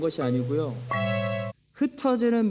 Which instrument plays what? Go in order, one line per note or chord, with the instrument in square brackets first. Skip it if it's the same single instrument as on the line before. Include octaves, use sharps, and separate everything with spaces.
[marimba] B2 B4
[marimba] A2 G3 [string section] C5 C#5 E5